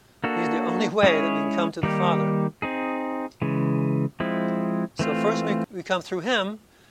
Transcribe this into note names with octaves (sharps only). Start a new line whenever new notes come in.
A#3 D4 F#4 A4
G#3 C#4 E4 G#4 C#5
D#3 G3 A#3 D#4 G4
C4 D#4 G#4
C#3 E3 G#3
F3 G#3 C4 E4
E3 A3 C4 F4